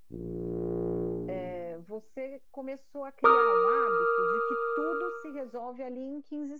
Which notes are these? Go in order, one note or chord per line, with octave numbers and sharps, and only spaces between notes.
A#1
A#4 D6 D#6 F6